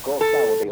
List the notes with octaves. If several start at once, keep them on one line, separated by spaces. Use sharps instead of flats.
A4